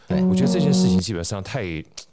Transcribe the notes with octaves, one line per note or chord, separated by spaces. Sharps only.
F#3
A#3
F#3